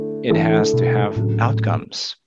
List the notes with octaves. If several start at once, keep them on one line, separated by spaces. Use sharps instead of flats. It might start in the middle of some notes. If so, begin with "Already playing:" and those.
Already playing: D3 A3 E4
D3 E3 A3 E4 A4
B2
D2 A2 C#3 F#3